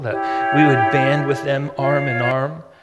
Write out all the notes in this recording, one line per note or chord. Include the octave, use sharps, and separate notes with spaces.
E4 G4 C#5
F4 C#5 F5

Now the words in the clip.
that we would band with them arm in arm